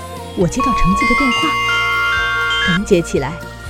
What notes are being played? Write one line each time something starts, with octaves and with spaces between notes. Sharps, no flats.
C#6
C7
E6
F7
F6
G6
G7
G#6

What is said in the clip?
我接到橙子的电话，刚接起来，